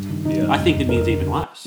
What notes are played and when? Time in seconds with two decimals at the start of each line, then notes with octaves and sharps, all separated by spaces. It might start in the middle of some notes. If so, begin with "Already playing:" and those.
Already playing: G2
0.09 D#3
0.25 D#3 D#4
0.42 G2
0.57 F1 D#4
0.73 D#2
0.89 F1 A#4
1.05 D3
1.21 D3